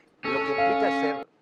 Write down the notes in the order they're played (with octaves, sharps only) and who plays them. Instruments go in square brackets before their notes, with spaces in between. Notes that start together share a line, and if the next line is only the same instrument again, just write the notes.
[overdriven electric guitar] C#4 [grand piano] A4
[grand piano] A4
F5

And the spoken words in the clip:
lo que implica ser,